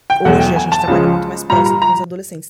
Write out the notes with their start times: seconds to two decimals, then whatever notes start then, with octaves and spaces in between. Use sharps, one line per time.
0.10 G5
0.25 E2 B2 F#3 A3 F#5
0.40 G5
0.56 G#5
0.72 A5
0.87 C#2 C#3 F3 G#3
1.50 A#2 G3 A#5
1.66 A#5
1.82 A#5